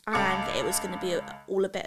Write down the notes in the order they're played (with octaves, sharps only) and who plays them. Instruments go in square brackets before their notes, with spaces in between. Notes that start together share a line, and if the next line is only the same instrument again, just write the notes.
[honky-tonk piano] C#2 A4 D6 C#7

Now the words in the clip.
and it was going to be all a bit